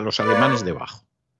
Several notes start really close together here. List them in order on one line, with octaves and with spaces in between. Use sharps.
D5 B4 A#3 C#5